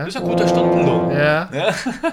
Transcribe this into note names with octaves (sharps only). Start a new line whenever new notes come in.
F2 A#2 E3 F3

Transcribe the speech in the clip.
Das ist ein guter Stundenlohn. Ja, Ja?